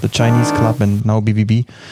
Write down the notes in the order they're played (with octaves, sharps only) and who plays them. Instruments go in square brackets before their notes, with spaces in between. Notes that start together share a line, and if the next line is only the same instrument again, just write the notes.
[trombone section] G#1 D#3 D4